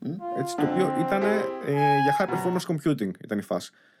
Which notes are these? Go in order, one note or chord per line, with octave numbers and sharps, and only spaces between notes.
F4
F2 D3 C4
E4 G4 G#4
G#5
B2 F#3 A#5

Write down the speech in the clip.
Έτσι, το οποίο ήταν ε, για high performance computing ήταν η φάση.